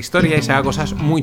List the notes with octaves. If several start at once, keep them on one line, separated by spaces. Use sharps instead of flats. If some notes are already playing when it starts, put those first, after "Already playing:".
C3 F3 F#3 A#3
A#2 A3 C#4
E1 G3
C2